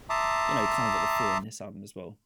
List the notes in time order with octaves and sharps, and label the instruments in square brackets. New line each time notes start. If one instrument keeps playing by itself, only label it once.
[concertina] E5 A5 A#5 C6 D6 D#6